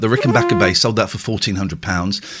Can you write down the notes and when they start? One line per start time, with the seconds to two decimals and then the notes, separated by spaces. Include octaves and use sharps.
0.16 G#4
0.21 D5
0.27 F4
0.32 A4
0.37 F4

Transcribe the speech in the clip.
The Rickenbacker bass. Sold that for fourteen hundred pounds.